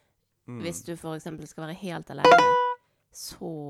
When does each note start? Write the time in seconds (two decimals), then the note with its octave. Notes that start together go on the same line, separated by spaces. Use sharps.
2.25 B4
2.31 F5
2.38 B4